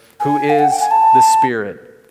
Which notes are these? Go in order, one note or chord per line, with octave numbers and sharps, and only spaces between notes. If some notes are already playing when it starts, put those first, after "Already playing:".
G#5
F5
F#5
G5
G#5
A5